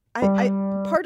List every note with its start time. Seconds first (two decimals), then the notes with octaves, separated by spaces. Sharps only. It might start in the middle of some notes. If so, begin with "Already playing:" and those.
0.22 G3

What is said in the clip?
I, I part